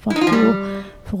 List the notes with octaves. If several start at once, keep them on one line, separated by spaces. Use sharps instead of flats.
E4
D#4
F4
F3
G3